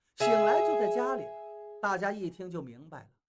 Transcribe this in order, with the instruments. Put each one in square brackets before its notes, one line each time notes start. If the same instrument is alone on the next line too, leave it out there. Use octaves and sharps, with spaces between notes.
[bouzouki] G#4 E5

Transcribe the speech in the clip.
醒来就在家里了。大家一听就明白了，